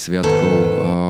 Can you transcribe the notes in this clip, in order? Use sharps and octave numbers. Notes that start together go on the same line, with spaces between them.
G#2 D#3 B3 A4